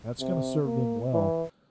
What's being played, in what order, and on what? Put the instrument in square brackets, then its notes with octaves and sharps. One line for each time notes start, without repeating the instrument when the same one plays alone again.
[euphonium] C3
A#3
E3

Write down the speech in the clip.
That's going to serve them well